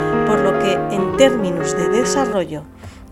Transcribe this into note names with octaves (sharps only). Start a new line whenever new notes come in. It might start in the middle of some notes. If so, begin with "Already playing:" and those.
Already playing: D#3 F4 G#4
A#3
C#4
F4
D#3
F#3 F#4
F#4
F#3 G#4
C#4
F#4 G#4
F#3
F#3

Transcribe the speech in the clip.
por lo que en términos de desarrollo,